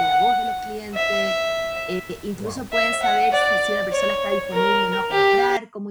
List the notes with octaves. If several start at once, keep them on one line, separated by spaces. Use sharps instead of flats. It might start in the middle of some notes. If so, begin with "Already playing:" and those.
Already playing: F#5
E5
E5
F#5
D5
C#5
A#4
G4